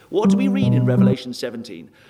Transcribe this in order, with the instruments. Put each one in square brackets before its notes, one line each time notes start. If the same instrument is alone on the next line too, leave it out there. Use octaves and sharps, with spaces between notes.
[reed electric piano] G3
B2
G3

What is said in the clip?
What do we read in Revelation 17?